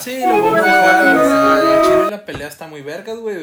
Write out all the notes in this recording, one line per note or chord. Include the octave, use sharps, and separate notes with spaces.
E4 F#4 F#5
G#4 G#5
E4 A4 A5
E5 E6
G#6
E4 F#5 F#6
E4
C#4 F#5 F#6
D#5 D#6
C#4
D#5 D#6
G#4
E4
F#4